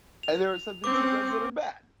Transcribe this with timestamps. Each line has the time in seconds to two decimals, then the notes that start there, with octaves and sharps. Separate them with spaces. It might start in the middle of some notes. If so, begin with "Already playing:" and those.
0.23 F7
0.84 C4 C#4 D6